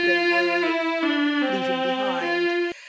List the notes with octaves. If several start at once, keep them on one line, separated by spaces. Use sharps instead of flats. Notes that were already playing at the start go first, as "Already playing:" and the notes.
Already playing: F4
E4
D4
C4
F4